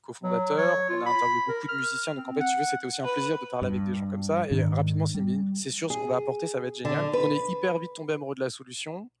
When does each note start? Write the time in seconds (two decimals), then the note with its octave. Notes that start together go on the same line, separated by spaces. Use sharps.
0.23 F#3
0.58 C#5
0.89 F4
1.06 B5
1.49 A#4
1.69 F6
2.17 C4
2.40 F#5
3.05 B4
3.62 G2
4.51 G#2 D#3 D4
5.14 G3
5.90 G#4
6.85 D3
7.13 B4